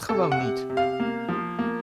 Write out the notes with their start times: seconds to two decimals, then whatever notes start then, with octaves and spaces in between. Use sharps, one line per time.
0.09 C3 A4
0.32 F#5
0.39 C3
0.70 C3
0.77 F5
1.00 A#3
1.29 F3
1.59 A#3